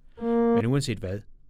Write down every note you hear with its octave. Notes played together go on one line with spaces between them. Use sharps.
A#3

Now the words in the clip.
Men uanset hvad,